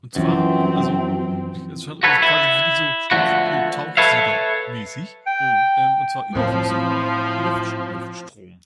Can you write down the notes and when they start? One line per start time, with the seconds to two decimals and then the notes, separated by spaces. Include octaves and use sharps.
0.16 F#2 E3 F3 C4
2.03 F#4 A4 B4 C#5
2.22 E4
3.11 D3 F3 A3 B3 F#4
3.97 A4 B4 C#5 E5 F5
5.27 G5
6.35 A2 F3 C4